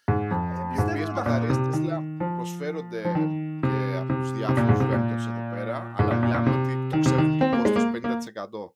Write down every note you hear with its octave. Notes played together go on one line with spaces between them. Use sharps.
G#2
F2
G#2
A#2
C3
D#3
F3
F3
D#3
C3
C3
C3
A#2
G#2
C3
A#2
G#2
A#2
A#2
A#2
C3
D#3
C3
D#3
C4
A#3
G#3
A#3
A#3